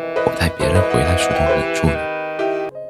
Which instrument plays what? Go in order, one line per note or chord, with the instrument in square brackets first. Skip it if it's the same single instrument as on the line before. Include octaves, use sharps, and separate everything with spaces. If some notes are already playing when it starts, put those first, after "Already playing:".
Already playing: [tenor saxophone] E3
[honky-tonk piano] B4 D#5
[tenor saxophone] E3 [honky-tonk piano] A4 C5
[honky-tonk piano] B4 D#5
D#5 F#5
D#5 F#5
D#5 F#5
F#5
E5 G5
C5
G4 B4
[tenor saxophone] E3
D#3
[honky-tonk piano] E4 G4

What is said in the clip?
我带别人回来树洞里住呢？”